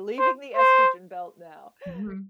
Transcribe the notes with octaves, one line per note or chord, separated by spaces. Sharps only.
C5
C5